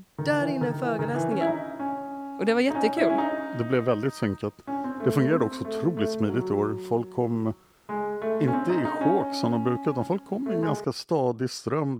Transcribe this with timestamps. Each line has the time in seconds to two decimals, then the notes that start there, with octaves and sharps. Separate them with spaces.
0.18 D#3
0.40 E3
0.61 D#3
0.82 E3
0.99 D#3
1.15 E3
1.31 C#4
1.41 E4
1.47 D#4
1.79 C#4
2.70 D#4
2.75 C#4
2.97 E4
3.09 C#4
3.18 D#4
4.67 C#4
4.84 C4
5.00 A3
5.17 A3
5.32 C4
5.65 A3
5.97 A3
6.29 F#3
7.89 G#3
8.22 A3
8.47 C#4
8.53 C4
8.70 D#4
8.85 D#4
9.01 C#4
10.46 A3
10.62 G#3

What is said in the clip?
Där inne är föreläsningen! Och det var jättekul. Det blev väldigt synkat. Det fungerade också otroligt smidigt i år. Folk kom inte i sjok som de brukar utan folk kom i en ganska stadig ström.